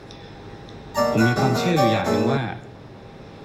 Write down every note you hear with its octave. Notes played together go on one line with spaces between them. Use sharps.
B2 A#3 D5 A5 A#5
D4 F#4 B4 F5
C3 E3 G3 G#3
F#2 B2 A#3 F5 D#6
C#5 D5 G5 C#6
A#2 C#3 A3 A4